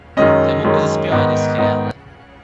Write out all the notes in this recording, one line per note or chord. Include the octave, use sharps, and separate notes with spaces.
F#2 D#3 G#3 C#4 D#5
F#2 D#3 G#3 C#4
G#2 D#3 B3 D#4
G#2 D#3 B3 D#4 D#5